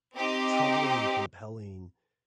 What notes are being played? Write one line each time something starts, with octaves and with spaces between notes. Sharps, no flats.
C4 D#4 G4